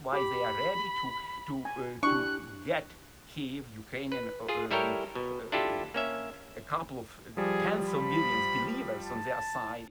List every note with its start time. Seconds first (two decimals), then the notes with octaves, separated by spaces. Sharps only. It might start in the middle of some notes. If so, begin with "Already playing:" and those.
0.13 G4 B5 D6
1.65 G#5
2.03 D4 E4 G4 C#6 F#6
4.12 B4
4.48 F4 G#4
4.71 G3 E4 A4 A#4 C#5 G5
5.15 B2
5.52 D4 E4 F4 G4 A4
5.94 A#3 C#4 E5
7.37 F3 G3 G#4
7.88 B5
9.01 A5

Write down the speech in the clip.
why they are ready to, to, uh, to get Kiev, Ukrainian uh, um, uh a couple of tens of millions believers on their side